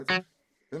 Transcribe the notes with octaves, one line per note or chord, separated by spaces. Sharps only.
F#3